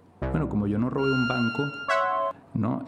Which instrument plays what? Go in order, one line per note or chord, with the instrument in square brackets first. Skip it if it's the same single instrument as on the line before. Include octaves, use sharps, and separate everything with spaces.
[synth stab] C2
[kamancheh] F6
[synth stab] C#5 E5 F#5 [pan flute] C6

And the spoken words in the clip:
bueno, como yo no robé un banco, ¿no?